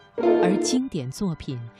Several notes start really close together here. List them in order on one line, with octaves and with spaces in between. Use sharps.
A#3 A#4 F4 A4 D#4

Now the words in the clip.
而经典作品